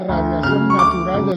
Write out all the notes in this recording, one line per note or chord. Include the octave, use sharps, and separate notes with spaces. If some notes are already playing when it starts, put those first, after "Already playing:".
D2
C#3 F#3 F6
C#6
D2 D6
C#3 F#3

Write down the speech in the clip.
radiación natural de